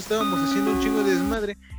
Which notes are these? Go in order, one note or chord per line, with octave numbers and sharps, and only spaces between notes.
C#4 D#6
C#4
C#4
F#4
C#4
C#4
C#4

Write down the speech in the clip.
estábamos haciendo un chingo de desmadre,